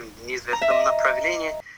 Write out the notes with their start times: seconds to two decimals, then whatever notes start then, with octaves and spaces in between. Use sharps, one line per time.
0.53 A#5
0.62 E5
0.70 D#5